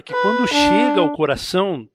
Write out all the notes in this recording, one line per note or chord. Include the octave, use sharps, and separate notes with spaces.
B4
D4